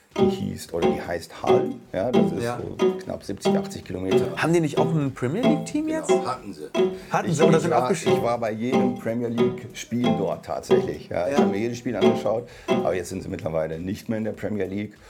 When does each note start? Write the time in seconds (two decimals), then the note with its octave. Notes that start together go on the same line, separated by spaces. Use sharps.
0.16 B2 G3 D#4
0.82 A2 F#3 C4 D#4
1.47 B2 F#3 C4 D#4
2.14 A2 E3 G3
2.80 F#3 B3 D#4
3.45 D#3 G3 D#4
4.11 C3 F#3 B3 E4
4.77 C3 E3 B3
5.43 A2 E3 A3 C4
6.09 F#3 C4 E4
6.75 F#3 B3 E4
7.41 E3 G3 C4 E4
8.07 C3 F#3 C4 D#4
8.73 A2 G3 C4 D#4
9.38 D#3 F#3 B3
10.04 E3 A3 C4
10.71 C3 F#3 B3
11.37 A2 G3 B3
12.02 F#3 A3 C4 D#4
12.68 B2 F#3 C4 E4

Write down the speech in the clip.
die hieß oder die heißt Hull. Ja, das ist ja. so knapp 70, 80 Kilometer. Haben die nicht auch ein Premier League Team genau, jetzt? Hatten sie. Hatten ich, sie oder sind war, Ich war bei jedem Premier League-Spiel dort tatsächlich. Ja, ja. Ich habe mir jedes Spiel angeschaut, aber jetzt sind sie mittlerweile nicht mehr in der Premier League.